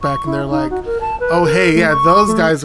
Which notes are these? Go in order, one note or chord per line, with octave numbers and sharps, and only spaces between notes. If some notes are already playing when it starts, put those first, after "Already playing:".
C#6
E4
D#4
F#4
A#4
A5
B4
A#4
A3
C#6
A3